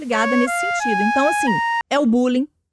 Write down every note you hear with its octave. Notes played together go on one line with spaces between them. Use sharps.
C#5
F5
G#5
A#5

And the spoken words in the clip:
ligada nesse sentido. Então, assim, é o bullying,